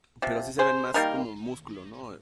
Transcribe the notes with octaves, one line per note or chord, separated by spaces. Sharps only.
C3 F3
G#4 C5
D#3 G3 A#3 A#4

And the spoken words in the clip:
pero sí se ven más como músculo, ¿no?